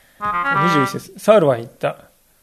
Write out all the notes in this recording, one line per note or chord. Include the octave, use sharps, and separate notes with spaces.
G#3
F3
C#4
G3